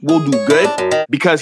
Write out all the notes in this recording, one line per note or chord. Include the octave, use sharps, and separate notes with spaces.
G#4
C#5
E4
D4
F#2
D#3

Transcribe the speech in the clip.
will do good because